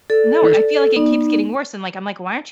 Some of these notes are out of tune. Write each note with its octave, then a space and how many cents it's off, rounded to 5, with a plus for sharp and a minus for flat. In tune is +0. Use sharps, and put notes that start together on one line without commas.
A4 +0 D5 +0
B3 -35 D#4 -25 D5 +25